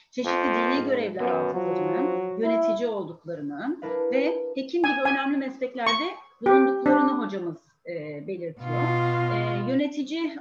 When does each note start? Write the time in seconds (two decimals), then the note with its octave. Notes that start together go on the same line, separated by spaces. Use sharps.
0.25 F2
0.77 G#2
1.20 F#2 B3
1.54 F3 F#3
2.43 E4
3.82 D4 E4 A#4 B4 F5
4.84 G#5
5.05 G#5
5.87 C#6
6.46 G4
6.86 D4
8.61 B2 F4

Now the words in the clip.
çeşitli dini görevler aldıklarını, yönetici olduklarını ve hekim gibi önemli mesleklerde bulunduklarını hocamız e, belirtiyor. E, yönetici